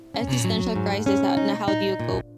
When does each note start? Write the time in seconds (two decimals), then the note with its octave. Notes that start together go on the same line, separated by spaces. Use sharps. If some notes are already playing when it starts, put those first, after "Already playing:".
0.14 C#4
0.44 F#3
0.75 G#2
1.06 C#4
1.37 D#4
1.68 D#4
2.00 A#2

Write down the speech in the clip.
existential Mm. crisis ha, na how do you cope?